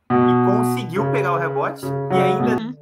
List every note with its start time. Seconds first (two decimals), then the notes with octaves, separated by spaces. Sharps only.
0.10 B2
0.96 C#3
1.83 C#3
2.10 C#3 F#3
2.39 B2